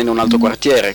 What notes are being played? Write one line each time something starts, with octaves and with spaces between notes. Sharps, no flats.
A#3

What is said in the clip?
in un altro quartiere,